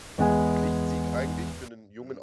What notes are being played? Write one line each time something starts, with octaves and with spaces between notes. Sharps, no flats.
E2 G#3 B3 G#5